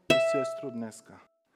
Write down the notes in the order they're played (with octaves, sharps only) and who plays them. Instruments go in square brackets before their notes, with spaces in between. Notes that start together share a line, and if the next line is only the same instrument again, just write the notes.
[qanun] E5